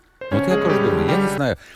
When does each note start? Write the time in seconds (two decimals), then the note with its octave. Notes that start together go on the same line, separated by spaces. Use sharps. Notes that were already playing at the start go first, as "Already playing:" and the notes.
0.21 C5
0.31 D3 C#4 C#5
0.51 G#3 G#4
0.61 G2
0.70 G3 G4
0.90 D3
1.08 G3 G4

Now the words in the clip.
Ну, Вот я тоже думаю, я не знаю.